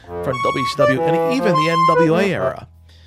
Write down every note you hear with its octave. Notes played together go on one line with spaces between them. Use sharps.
F2
C#6
D5
E3
F3
C6
B4
A2
C3